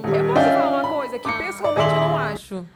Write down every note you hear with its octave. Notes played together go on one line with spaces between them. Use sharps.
D#1 G3
C#4 D4 F4 D#5 E5 G5
B5
D6 C#7
D5
D#1 G#4 D5 E5 C6 F#7